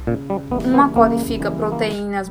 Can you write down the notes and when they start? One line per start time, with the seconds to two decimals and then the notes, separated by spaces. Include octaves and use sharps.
0.07 A#2 C#3
0.30 G3
0.51 E3 G3 A#3 B3 E4
0.74 B3
0.96 C#3 A#3
1.40 E3 G3 A#3 E4
1.72 A#3